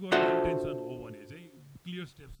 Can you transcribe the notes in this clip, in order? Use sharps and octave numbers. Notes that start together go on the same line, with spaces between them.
D4 F4 F#4 A4 C5 E5